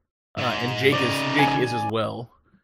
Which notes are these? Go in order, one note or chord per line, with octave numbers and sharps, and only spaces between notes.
G#2
C#3 D#4 D5
G#5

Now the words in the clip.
uh, and Jake is Jake is as well,